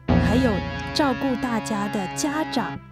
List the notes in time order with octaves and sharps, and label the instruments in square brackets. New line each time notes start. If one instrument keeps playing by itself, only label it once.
[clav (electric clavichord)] A#1 E2 [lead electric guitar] C#3 C#4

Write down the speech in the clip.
还有照顾大家的家长、